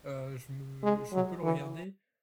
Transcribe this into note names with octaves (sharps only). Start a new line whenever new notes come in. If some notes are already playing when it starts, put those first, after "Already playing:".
G#3
F#3
E3